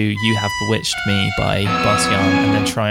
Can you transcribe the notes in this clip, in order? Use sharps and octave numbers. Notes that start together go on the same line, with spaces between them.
B5
F5 F#5
F2 B3 C#5 E6
C#4 G#5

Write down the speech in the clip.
"You Have Bewitched Me" by Bas Jan, and then try